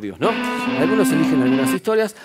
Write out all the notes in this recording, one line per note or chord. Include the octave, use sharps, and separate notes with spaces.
A3 B3
B3
B2 C4
G3
B3
B2 C4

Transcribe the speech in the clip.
Dios. ¿no? Algunos eligen algunas historias.